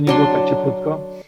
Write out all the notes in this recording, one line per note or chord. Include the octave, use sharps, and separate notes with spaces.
F#3 D4 C6